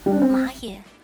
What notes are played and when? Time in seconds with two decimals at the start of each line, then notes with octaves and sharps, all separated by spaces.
0.06 G3
0.11 D4
0.16 C#4
0.22 C4